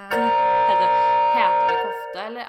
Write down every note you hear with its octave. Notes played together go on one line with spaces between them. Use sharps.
A#4 C5 D5 F#5 A#5